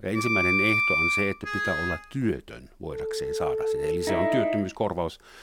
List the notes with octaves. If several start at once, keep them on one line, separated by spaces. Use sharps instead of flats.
D6
G#4
A4
D#4 E4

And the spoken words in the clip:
Ja ensimmäinen ehto on se, että pitää olla työtön voidakseen saada sitä. Eli se on työttömyyskorvaus